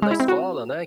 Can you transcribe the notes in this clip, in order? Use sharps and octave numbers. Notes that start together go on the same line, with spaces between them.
G#3
E4
C4
F#4